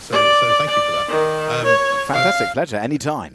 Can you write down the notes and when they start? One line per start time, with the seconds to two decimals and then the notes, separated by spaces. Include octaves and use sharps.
0.12 D5
0.67 D5
1.09 D#3
1.65 C#5
2.14 F5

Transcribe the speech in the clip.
So, so thank you for that. Um, Fantastic pleasure, anytime.